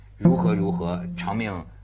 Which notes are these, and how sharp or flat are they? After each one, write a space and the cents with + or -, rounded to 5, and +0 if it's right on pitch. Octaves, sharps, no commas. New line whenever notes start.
F3 +5